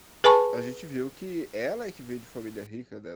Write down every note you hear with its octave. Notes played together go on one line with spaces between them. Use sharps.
G#4 B4 G#5 A5 B5 C#6